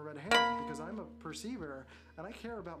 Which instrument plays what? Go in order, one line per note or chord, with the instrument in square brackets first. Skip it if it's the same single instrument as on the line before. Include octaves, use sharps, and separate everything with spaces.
[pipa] A#3 B5